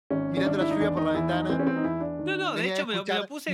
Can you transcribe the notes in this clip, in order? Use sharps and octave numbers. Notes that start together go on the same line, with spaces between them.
G#1 C#4
C#4
G#1 D4
E4
D#4
E2 D4
D#4
E2 E4
D#4
E3 C4
C#4
C4
D#4
E2 E4
D4
D#3